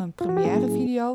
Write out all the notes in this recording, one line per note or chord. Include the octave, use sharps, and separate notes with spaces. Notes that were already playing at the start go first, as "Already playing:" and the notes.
F4
F#4
G4
A2 F#3 A#3 C#4 E4 G#4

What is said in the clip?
een première video